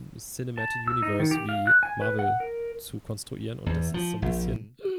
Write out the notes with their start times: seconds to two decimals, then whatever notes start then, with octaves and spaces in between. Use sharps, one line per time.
0.58 A5
0.88 E6
1.02 D#4
1.20 D#3
1.31 G4
1.49 F5
1.67 F#6
1.83 G#5
2.01 B4
2.19 F#5
2.40 A#4
3.66 E2
3.94 F3
4.22 A#1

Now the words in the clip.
Cinematic Universe wie Marvel zu konstruieren. Und das ist so ein bisschen,